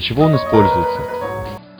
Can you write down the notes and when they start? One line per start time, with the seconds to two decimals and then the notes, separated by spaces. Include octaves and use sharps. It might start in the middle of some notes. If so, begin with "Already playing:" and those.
Already playing: F2
0.21 D#5
0.33 C#5
0.46 D#5
0.53 A#4
0.59 B4
0.71 B4
0.83 B4
0.96 B4
1.08 B4
1.21 G#2 F#3 C#5